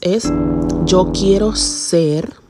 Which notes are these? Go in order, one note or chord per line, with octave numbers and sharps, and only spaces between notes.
G1 E2 D4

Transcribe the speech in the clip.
es yo quiero ser,